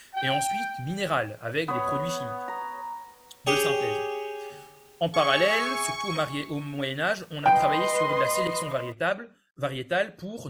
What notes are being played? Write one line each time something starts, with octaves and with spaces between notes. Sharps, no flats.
G5
B3 B4 C#5
A#5
G4 G#4 C#5
G#4 E5 G#5 C#6
B4 D#5 G5 C6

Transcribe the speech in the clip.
et ensuite minéral, avec des produits chimiques de synthèse. En parallèle, surtout au, Moyen Âge, on a travaillé sur de la sélection variétale pour